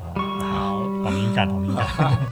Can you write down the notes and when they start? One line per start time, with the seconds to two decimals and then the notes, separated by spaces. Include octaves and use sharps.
0.16 G3 C#6
1.81 C#5